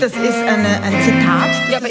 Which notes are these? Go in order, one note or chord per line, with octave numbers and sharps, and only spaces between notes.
A#3
G2
E3 C4
E5